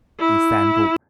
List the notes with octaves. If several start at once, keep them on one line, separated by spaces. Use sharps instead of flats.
E4